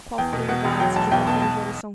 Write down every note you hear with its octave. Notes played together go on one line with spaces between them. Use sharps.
E2 G5
B2
B2 F#5
E1
F#3 G5
B1 A5
B1 G5
B2 A5
B1 A5